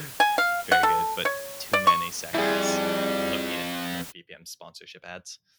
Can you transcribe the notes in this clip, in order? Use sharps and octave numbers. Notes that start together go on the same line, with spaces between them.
G#5
F5
F#5
A4
C#5
D5
C#6
F2 G#2 G3 E4 G#4